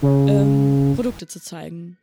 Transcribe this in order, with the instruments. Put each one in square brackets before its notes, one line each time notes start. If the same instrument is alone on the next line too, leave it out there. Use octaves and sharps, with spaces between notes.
[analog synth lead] C#3